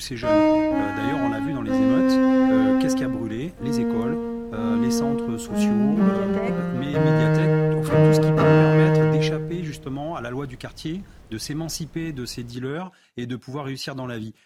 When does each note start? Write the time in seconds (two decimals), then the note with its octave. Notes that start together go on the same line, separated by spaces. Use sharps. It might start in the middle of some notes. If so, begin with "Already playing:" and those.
0.25 D#4
0.73 C#4
1.69 C4
3.60 A#3
4.55 A#3
5.50 G#3
5.98 G3
6.45 F3
6.93 D#3
7.88 D#3
8.37 D#3